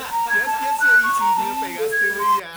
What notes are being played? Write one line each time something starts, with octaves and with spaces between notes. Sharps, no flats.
A#5
G#6
A5
F#6
C#6
A#5
A5
A4
G#6
C6